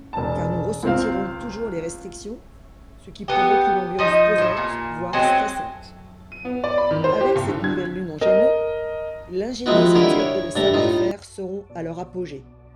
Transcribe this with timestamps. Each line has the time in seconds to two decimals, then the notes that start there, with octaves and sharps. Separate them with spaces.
0.13 E1 A5
0.83 C#2 C4 F5
3.28 A3 B3 G4
3.99 F3 D#4 D#5
4.38 A2 E5
4.57 A#2
5.13 F#3 G#3 C4
6.32 D#7
6.45 B3
6.64 D5
6.78 B5
6.91 D#3
7.04 C5
7.21 G4
7.36 F#1
7.48 D3
7.64 G#6
8.21 A#4 D#5
9.66 F3 G#3 C4 D#4 E4 F#4
9.95 D3 E4 G4 G#4 A#4
10.19 C#5
10.56 G2 A3 A#5
10.74 A2 D#4 F4